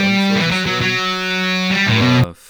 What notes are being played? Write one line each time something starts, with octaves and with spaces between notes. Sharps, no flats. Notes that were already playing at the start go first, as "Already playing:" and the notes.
Already playing: G3
E3
F#3
F#3
F#3
G3
A2
B2